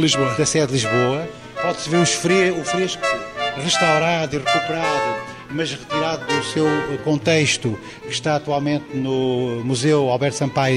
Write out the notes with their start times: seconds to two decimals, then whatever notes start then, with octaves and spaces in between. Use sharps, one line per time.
0.12 C#5 E5
0.84 C#5 E5
1.56 C#5 E5
1.93 D5 F5
2.28 D5 F5
2.66 D5 F5
3.01 C#5 E5
3.37 D5 F5
3.74 E5 G5
4.46 D5 F5
4.81 A4 C#5
5.90 A#4 D5
6.27 G4 A#4
6.63 G4 A#4